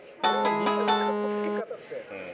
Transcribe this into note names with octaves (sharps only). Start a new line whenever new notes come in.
G#3 F#4 A4
E4 G#4
E4 G#4
F#4 A4